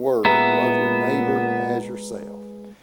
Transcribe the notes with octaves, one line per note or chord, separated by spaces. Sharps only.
A#2 G#3 B3 B4 E5 A#5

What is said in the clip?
word love your neighbor as yourself.